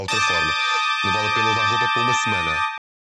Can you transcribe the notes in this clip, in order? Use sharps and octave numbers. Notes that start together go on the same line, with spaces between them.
A5 D6 D#6 G6 A6 A#6